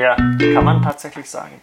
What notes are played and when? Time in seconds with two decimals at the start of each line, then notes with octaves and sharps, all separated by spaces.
0.18 B2 B3
0.40 D4 F4 A4
0.61 B2 F3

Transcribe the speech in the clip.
Ja, kann man tatsächlich sagen.